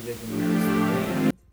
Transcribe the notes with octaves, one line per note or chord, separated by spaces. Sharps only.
A2 F3 A3 D4 G4
D#3 G#3 C4 F4